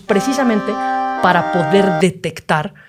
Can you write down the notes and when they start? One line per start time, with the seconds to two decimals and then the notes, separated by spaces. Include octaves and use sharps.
0.08 C4 G4 D5 G5
1.16 D#4 G4 A#4 F5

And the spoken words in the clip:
precisamente para poder detectar